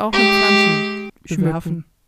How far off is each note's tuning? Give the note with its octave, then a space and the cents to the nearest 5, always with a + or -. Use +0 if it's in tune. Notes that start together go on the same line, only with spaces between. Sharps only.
G#3 +25 G4 +0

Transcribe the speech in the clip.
auch mit Pflanzen schmücken.